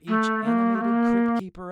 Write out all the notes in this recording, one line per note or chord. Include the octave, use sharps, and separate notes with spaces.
A3
A#3
A3
A#3